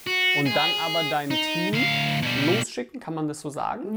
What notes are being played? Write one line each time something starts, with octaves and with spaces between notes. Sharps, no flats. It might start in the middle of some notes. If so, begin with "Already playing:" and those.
F#4
G#4
D#4
D2 F5
B2 G3